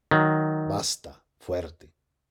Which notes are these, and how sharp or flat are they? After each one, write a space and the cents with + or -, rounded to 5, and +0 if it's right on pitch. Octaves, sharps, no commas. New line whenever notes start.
D#3 +0 F#3 +0